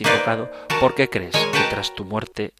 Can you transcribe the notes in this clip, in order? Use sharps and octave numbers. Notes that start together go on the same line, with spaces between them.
A#3 D#4 B4 C5 D5 F5
F#4 A#4 A5
G#3 A#4 C#5 G#5
F#4 A#4 B4 G5 A5 A#5